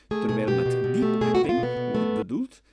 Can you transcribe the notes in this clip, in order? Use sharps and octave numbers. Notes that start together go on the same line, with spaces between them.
A3 G#4
B2 G#4
G#4
B2 G4
B2
B2
A3
B2 G#4
F#4
B2 E4
F4
B2
B3
B2
A3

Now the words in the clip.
terwijl met deep acting wordt bedoeld